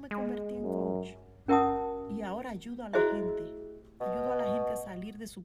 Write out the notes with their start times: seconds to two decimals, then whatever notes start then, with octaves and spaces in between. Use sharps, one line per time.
0.11 G#3
0.63 F#2
1.48 C#4 A#4 E5 F#5 A5 D#6
2.93 E4 F#4 G#4 C5 D#5 E5
4.01 B2